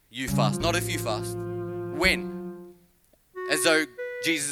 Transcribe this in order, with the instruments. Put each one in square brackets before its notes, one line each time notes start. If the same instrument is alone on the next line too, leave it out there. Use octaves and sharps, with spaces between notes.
[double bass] C#3 [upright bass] G3
[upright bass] A1 [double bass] F3
[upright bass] F#3
[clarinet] F#4
B4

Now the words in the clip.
you fast, not if you fast, when. As though Jesus